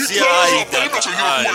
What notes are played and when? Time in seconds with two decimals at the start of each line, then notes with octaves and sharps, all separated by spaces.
0.21 C5